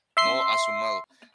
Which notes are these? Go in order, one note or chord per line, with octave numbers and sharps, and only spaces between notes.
E5 C6 C7